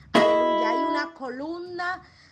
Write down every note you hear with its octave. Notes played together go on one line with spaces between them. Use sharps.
E4 F#4 G#4 D#5 E5